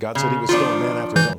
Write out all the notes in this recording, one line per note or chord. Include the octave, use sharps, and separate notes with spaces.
C#3
D#3 F3 D4 F4
E3 G6